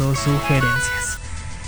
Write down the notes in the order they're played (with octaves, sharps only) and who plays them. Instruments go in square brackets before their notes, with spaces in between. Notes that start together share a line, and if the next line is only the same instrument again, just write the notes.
[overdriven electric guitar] E4 C#5
[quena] G#5
[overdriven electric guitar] C#5 [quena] F#6
[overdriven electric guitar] B4